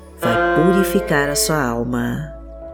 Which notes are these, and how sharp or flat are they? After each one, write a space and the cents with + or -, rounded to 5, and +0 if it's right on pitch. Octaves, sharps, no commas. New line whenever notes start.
F3 -10
A3 -30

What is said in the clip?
vai purificar a sua alma